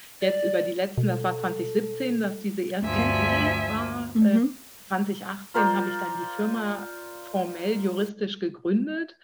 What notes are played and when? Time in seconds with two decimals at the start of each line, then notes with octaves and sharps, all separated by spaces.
0.21 D5
0.98 B2 A4
2.83 D2 G2 F3 E5 G#5
5.54 F4 A#4 C5 D5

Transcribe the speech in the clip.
jetzt über die letzten, das war 2017, dass diese erste okay. Idee war. Mhm. Äh, 2018 habe ich dann die Firma formell juristisch gegründet.